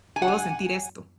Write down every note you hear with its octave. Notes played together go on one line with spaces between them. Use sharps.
G#5
F#5
G#5